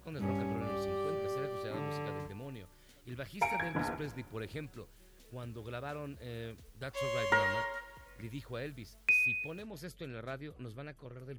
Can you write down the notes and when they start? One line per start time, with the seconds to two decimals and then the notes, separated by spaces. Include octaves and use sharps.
0.19 G2 C#4
0.62 G4 D5
1.71 D3
3.41 F5 G#5 A#5 C#7 D7
3.60 G#6
3.75 A#1 E2
6.94 C#5 C6
7.32 A#4
9.09 D#7